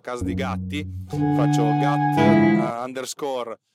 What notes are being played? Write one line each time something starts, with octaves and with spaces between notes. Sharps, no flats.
F#2
D3 F#5 G#5
E3 F3 G#3 E4